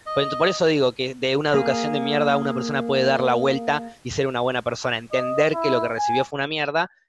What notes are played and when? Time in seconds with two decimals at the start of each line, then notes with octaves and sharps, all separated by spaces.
0.06 D#5
1.54 A#3 G#4
5.12 D#5
5.54 E4
5.98 G#5